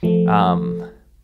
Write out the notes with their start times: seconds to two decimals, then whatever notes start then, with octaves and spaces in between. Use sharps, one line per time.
0.03 F3 A3